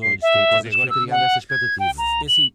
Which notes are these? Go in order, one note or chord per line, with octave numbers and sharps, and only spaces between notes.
C7
E5
E7
E6
F#5
G#6
G5
A#5
F#7